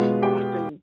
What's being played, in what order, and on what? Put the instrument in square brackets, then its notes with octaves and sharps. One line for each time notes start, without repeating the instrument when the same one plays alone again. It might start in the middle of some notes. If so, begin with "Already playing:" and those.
Already playing: [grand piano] B2 G#3 B3 F4 F5
G4 G5